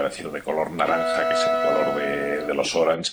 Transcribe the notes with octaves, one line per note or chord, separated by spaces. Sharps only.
B3 E5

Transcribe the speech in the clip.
a decir de color naranja, que es el color de, de los Orange,